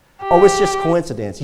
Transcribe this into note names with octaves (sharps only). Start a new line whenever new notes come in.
G4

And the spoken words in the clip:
Oh, it's just coincidence.